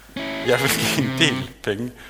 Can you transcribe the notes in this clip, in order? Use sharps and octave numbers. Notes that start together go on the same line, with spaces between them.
C#4 E4
G#4
E3 A3
C3